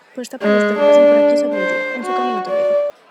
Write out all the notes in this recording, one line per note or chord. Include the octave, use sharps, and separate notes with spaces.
G#3
D4
C5
F#4
D5